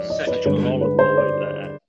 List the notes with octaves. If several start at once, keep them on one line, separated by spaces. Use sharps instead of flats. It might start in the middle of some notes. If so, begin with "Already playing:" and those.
Already playing: F3 D5
D#5
B4
G2 D3 G#3 D4 B4
B4
C5
D5